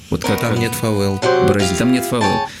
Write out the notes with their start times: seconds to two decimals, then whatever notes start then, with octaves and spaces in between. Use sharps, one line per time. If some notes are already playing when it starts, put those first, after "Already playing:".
0.24 D#3 B3 C#4 D#4 A#4
0.56 B3
1.22 C3 F#3 F#4 G4 C5
1.59 E4 F4 G4 F5
2.21 G#4 C#5 G5 A5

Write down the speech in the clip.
Вот как, там как нет фавел. Бразилия. Там нет фавел.